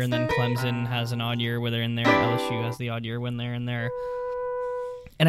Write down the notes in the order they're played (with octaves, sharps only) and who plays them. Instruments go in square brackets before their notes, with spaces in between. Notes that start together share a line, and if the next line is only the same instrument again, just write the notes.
[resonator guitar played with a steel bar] D#4
A#4 B4
C3
C4 D4 E4 G4 B4 D5
[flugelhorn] B4